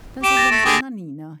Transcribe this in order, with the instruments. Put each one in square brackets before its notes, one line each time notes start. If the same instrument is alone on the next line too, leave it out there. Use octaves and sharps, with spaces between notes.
[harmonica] G4 [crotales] D7 E7
[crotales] A6 A#6
[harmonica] A3
D3 G4 G#4